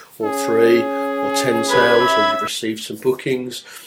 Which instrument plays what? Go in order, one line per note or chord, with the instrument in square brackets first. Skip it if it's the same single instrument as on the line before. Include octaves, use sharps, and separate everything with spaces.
[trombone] C#4 [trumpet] G#4
[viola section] G4 B4 [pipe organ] B5 G#6
[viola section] E5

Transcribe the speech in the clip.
or three or ten sales or you've received some bookings